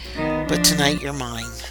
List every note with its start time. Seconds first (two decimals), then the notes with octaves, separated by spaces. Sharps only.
0.15 D#3 B3
0.47 F3 D4